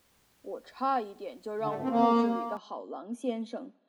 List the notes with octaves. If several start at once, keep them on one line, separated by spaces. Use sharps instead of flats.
D3
A3
A2
C4
A#3